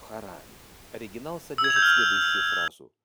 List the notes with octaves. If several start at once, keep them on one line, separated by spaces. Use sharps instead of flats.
E6
G#6
F7
G6
F6